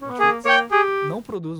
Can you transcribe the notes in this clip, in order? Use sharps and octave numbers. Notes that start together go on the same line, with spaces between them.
C#4
B3
A#3 G#4
A#3 C#5 G5
G4 G#4